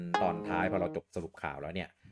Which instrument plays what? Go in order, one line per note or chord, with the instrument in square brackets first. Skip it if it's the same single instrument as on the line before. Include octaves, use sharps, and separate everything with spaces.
[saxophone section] G#2 [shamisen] G#4
[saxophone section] D#3